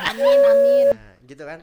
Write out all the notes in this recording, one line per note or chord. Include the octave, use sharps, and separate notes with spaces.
C#5